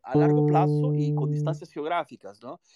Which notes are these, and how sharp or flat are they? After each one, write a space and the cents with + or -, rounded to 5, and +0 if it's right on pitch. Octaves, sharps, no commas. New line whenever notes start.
D3 +20